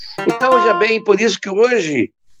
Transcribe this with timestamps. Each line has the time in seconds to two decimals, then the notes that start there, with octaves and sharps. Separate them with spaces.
0.18 G3
0.29 A#3
0.41 C4
0.52 F4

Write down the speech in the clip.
Então, já bem, por isso que hoje